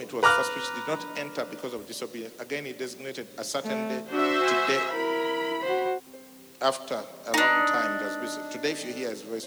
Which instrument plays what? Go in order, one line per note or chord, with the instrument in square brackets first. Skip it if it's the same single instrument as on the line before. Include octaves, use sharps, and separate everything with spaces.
[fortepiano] B4 A#5 D6 F6 F#6
[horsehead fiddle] A3
[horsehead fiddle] D4 [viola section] F#4 C5 E5
[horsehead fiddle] G#5
[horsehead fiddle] E4 A#4 [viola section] B5
[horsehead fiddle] F#4 C5
[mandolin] D4 D#4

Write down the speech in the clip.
it was first preached did not enter because of disobedience. Again, he designated a certain day today after a long time. Just today, if you hear his voice,